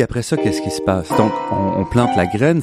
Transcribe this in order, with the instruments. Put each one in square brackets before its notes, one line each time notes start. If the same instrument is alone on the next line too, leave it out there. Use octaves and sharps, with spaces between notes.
[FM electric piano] D#4 G4 A#4
[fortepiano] D3 C4 B4 [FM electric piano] E4 A#5
[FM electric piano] C4 [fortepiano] F#5 G5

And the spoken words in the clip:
après ça, qu'est-ce qui se passe? Donc, on, plante la graine.